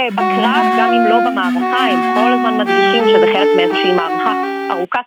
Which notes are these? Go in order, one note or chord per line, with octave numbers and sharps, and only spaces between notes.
G3
G#3 F#4
G3
A3
A#3 F#4
A3
A#3
F4
C4
B3
F#4
C4
B3
A#3
B3
A#3 G4
G3
A3
G#3 A4
D4 A4
D4
D#4
G4
D#4 F#4
C#4
G4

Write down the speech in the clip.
בקרב, גם אם לא במערכה, הם כל הזמן מדגישים שזה חלק מאיזושהי מערכה ארוכת